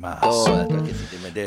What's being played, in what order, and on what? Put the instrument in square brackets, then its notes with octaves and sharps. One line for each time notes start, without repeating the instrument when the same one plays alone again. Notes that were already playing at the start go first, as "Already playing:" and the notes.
[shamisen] A5 A#5
[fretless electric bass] C2 E3 F3 [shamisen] A#3 A4
[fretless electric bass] D#3
G#1